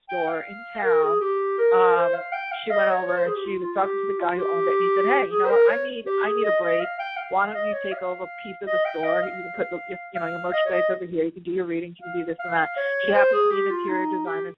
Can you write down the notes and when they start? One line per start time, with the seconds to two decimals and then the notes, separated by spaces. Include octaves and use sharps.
0.09 G5
0.28 F5
0.84 A#4
1.02 G#4
1.20 G4
1.58 A#4
1.95 C5
2.14 F5
2.32 G5
2.51 F5
2.70 D#5
2.89 C#5
3.07 C#5
3.16 C5
3.26 G#4
3.35 G4
3.44 F4
3.63 F4
3.82 G4
4.19 F4
4.38 G4
5.30 G#4
5.44 C5
5.49 A#4
5.68 C#5
6.06 G4
6.24 G#4
6.43 D#5
6.62 D#5
6.80 F5
6.99 G5
7.17 F5
7.55 D#5
7.73 C#5
7.92 F5
8.67 D#5
8.85 G5
9.03 D#5
9.22 F5
10.15 F5
10.53 D#5
10.65 C#5
10.71 D#5
12.01 F5
12.39 F5
12.76 C#5
13.14 C5
13.32 G#4
13.51 G4
13.70 F4
13.88 D#4
14.26 G4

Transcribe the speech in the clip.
store in town um she went over and she was talking to the guy who owned it and he said, Hey, you know what, I need I need a break. Why don't you take over a piece of the store? You can put the you know, your merchandise over here, you can do your readings, you can do this and that. She happens to be an interior designer,